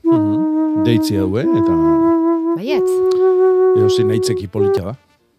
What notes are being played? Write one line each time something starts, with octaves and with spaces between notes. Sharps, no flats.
E4
D#4
E4
F#4
G4